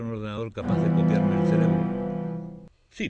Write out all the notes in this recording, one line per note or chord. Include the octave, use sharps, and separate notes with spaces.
C3 E3 F3 G3 B3